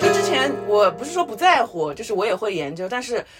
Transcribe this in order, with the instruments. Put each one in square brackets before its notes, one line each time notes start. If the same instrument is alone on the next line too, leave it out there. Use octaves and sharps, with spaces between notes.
[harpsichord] A#2 G3 E4 G#4 D#6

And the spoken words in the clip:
就之前我不是说不在乎，就是我也会研究，但是